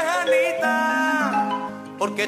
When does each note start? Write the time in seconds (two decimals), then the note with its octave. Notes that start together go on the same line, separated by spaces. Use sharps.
0.14 C#5
0.27 C5
0.45 E5
0.63 A#3
0.89 C4
1.08 C#4
1.21 G#3
1.33 G#5
1.51 B5